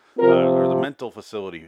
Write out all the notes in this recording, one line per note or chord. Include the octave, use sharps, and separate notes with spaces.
C3 F3 C4 F4 A#4